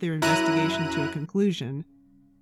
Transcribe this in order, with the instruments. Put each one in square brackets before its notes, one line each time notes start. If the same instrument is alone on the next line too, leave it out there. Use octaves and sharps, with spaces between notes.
[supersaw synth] F#2 E4 A#5 F#6 D#7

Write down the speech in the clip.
their investigation to a conclusion,